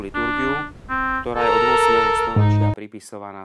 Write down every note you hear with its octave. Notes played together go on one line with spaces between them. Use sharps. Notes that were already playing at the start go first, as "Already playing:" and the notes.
D4
C4
A4 A#4 A#5
G#2 D#4